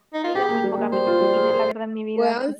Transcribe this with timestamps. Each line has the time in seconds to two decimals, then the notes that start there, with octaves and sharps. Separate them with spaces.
0.14 D#4
0.24 F4
0.35 G4 G#4
0.49 A#3
0.64 G3
0.78 A#3
0.93 G3 C5
1.07 F4
1.21 G3
1.36 G#4
1.50 G#4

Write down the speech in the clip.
He ido muy pocas veces al cine, la verdad, en mi vida.